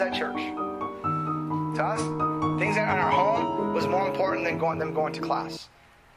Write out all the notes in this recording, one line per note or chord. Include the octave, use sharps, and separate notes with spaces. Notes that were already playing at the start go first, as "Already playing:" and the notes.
Already playing: G3 B3 G5
G3 G5
D#4 C#6
G3 D#6
A#3 C#6
D#3 E6
D#4 D#6
D#3 B5
A#3
D#3 C#6
D#4 D#6
D#3 C#6
G#3 A#5
C#3 A#5
A#5
C#4 B5
E4 A#5
G#3
C#3
C#4
E4
E3
C#3
A#3
E4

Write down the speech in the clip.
at church. To us, things that in our home was more important than going, them going to class.